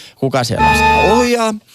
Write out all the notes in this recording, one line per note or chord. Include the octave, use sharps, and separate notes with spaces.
D2 G#3 A#3 A4 A5 D#6 A6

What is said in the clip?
kuka siellä sitä ohjaa.